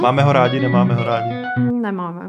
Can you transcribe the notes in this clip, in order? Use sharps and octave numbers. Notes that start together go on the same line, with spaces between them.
A#2
E3
C#5
C#4
F#3
C3
C#5
F5
B3
F#5
B2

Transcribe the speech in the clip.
Máme ho rádi, nemáme ho rádi. Mm, Nemáme.